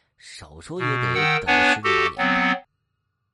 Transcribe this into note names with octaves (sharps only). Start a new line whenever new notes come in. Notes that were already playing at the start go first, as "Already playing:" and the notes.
B2
D#3 F#5 G5 E6
B3 D4 B4 C#5 F#5 G#5
F#4 G4 A4
F#3 B3 C4